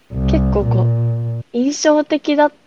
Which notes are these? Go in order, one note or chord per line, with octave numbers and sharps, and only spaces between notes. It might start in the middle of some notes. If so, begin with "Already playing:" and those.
C2
A#2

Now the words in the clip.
結構こう、印象的だっ